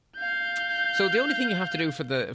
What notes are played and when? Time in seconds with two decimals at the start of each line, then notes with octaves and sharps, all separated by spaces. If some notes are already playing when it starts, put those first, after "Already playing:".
0.17 F5 G6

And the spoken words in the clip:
so the only thing you have to do for the